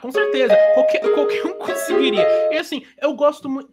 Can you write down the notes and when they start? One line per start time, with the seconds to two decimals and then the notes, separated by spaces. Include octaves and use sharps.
0.14 G#4 C#5
0.49 D#5 F5 G#5
1.02 G#4 A#4 D#5
1.68 C#5 E5
1.90 F4 G4 G#4
2.15 A4 D#5 F5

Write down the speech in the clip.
Com certeza, qualquer, qualquer um conseguiria. E assim, eu gosto muito.